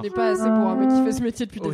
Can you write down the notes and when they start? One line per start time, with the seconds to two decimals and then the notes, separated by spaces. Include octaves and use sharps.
0.08 F#4
0.38 A3
0.68 C4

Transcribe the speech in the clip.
connaît pas assez pour un mec qui fait ce métier depuis Oui.